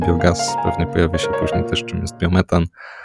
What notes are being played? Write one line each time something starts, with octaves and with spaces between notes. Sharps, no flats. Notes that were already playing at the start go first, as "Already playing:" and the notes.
C#3 A#3 G#5
F5
F5
A#5
G#5
F5
C#3 A#3
C#5
A#4
C#5
D#5
A#2 A#3 F5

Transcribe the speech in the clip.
biogaz, pewnie pojawi się później też, czym jest biometan,